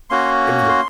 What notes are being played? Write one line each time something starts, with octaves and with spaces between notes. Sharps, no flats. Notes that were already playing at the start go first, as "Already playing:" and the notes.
A#3 C#4 F#4 C6
C6